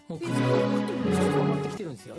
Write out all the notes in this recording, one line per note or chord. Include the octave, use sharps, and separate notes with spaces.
B2 G#3 C#4 B4
F#2 D3 F#3 G#4